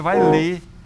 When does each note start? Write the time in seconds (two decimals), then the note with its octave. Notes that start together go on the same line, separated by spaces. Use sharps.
0.12 C#3 G#3 C4 D#4 F#4 A#4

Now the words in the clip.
vai ler.